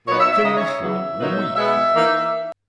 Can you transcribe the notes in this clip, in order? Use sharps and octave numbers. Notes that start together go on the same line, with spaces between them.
A#2 F#3 B3 D#4 C#5
E5
E5
C#3 G#3 D#4 D#5
C#5
E5
E2 C#3 F#3
A#2 F#3 B3 D#4
B2 G#3 B3 E5
E3 A#3 D#4